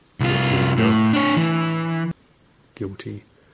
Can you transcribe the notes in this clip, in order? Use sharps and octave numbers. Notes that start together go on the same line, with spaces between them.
C2 F4
A2
D4 C#5
E3